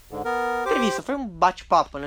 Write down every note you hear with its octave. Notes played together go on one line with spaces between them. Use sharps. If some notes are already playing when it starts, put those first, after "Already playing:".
G#2 D3
B3 A#4
G4 C5 D6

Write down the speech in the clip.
Entrevista, foi um bate-papo, né?